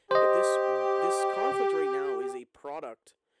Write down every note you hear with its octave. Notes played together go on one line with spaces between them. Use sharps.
G4 C5 D#5